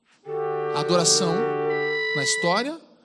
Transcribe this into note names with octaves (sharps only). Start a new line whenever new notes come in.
D3 F#4 G4 A4
B5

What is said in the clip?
a adoração na história,